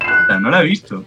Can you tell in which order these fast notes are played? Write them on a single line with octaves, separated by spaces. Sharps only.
E7 C7 F#6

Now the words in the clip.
no la he visto.